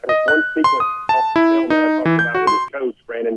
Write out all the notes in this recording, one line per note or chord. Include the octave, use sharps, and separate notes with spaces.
D#5
F#6
C6
D#6
A5
E4
D#4
E3
G6
F#4
C6